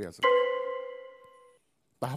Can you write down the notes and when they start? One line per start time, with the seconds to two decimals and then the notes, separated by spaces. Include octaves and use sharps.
0.23 B4 C5 C6 B6 C7 F#7